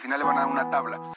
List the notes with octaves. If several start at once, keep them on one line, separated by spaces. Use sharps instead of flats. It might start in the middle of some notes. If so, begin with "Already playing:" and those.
E3 B3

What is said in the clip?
final le van a dar una tabla.